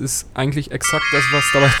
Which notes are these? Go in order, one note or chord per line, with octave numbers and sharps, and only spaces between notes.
D6 F6 B6 C#7 G7
C#6 G#6 A#6 C7 D#7
D#6 G6 A6 B6 C7 D7
D#7 F7
A6
G6 G#6 A#6 D#7 F#7